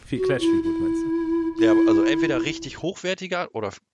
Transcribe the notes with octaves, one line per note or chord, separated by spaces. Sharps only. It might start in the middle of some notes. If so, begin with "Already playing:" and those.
F#4
E4
E4
E4